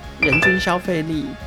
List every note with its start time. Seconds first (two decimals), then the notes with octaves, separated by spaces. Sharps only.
0.23 D7
0.32 E7
0.42 A6